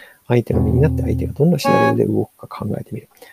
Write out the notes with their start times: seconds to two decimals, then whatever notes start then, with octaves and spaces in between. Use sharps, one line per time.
0.53 E2 B2 C4
1.65 A#3 C#4 F#4 C#5 G#5